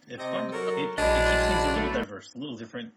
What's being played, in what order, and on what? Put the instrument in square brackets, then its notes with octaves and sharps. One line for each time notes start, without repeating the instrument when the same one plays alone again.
[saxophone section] C3 C4 D#5
F#3 A4 A#4
[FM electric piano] A#1 B5 [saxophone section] D3 E3 F#3 [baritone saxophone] D4 [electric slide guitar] G#4 D#5
[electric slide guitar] A3